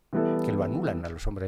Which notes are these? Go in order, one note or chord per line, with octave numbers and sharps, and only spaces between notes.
E3 G3 B3 E4 A4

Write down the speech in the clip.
que lo anulan a los hombres.